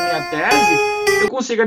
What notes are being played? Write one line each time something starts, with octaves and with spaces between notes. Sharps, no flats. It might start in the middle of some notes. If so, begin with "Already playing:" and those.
Already playing: F4
G#4
G4